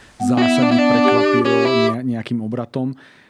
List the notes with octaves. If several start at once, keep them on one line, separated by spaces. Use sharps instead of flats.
B3
F#4
E4
D4
E4
D4
G4
C#4 G4
E4